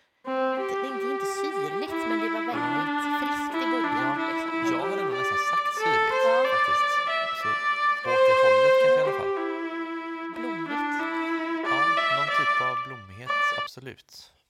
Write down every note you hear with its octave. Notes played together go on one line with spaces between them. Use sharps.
C4
G4
G4
E4
D4
E4
D4
E4
E4
G4
D5
A4
C5
D5
E5
D5
C5
G4
E4
E4
D4
E4
D5
E5
D5
D5